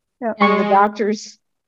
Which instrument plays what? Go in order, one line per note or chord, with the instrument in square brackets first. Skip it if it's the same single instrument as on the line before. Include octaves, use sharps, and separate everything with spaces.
[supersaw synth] G#3 [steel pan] C#6